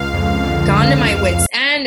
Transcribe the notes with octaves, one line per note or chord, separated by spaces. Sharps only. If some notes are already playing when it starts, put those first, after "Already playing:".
Already playing: C#2 F5
F2
D3
F2
C#2